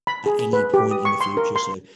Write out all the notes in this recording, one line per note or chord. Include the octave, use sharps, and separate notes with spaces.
B5
G#4
B4
G4
D#6
C#6
C6
A#4
C6